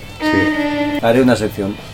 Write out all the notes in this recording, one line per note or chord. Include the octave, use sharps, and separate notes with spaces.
D#4
D4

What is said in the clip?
Sí. Haré una sección.